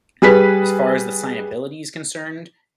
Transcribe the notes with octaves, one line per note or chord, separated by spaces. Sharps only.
G3 G#4 B4 B6